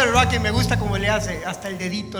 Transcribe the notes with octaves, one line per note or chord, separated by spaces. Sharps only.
E2 G#2
G#1 A2 F3 A#3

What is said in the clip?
de Rocky, me gusta como le hace, hasta el dedito